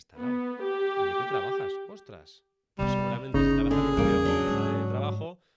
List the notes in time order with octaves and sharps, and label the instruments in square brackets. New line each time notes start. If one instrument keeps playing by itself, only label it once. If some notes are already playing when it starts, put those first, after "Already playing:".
[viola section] B3
G4
[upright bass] C3 B3 [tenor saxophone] G3
[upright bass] G1 [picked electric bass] C#3 [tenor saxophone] D#4
[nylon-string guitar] D3 [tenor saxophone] G#4
[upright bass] E2 G2 [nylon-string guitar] G3 A#3
[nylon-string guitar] F#3 D4
[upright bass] G#2